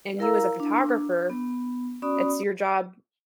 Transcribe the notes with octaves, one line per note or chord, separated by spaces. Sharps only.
E4 A#4 F5 A#5 E6
D4
B3
C#4 F#4 D5 B5 D#6